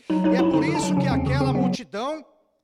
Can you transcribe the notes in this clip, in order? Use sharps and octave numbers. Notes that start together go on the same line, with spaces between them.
F#3 D#4
F#3 D#4
F#2 E4
D3 D#4
D3
D4
F#3
C#3 C#4
E2 C4
C#3
C#3 C4
F#3 B3